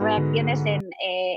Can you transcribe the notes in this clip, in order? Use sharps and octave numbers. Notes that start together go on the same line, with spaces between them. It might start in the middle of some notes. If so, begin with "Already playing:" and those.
Already playing: G#2 G#3 B3 F#4
D3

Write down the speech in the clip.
reacciones en